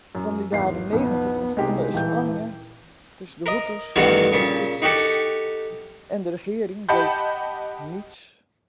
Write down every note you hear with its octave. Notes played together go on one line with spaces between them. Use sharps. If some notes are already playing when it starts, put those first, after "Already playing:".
F#2
G#1 E2 C7
B1 F2 B3
C2 G#3 D#4 G4
D#1 E3 G5 G6
A#4 D#5
A1 E2 G2 D#3 F#4 F5
A#2 C#3
D#4 F#4 G4 A4
G4 D#5 F#5 A5 B5 G6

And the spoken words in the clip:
van de jaren negentig ontstonden er spanningen tussen de Hutus en de Tutsis. En de regering deed niets